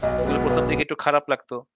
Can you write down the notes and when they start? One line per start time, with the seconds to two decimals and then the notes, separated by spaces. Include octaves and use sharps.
0.02 B1 D#5
0.18 B4
0.26 B2 G#3 B3 F#4
0.49 B1 B4